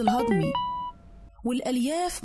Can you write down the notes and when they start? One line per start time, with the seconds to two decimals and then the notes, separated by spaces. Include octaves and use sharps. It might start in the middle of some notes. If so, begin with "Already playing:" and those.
0.08 F#5
0.19 A#4
0.31 G4
0.43 C#5
0.55 B5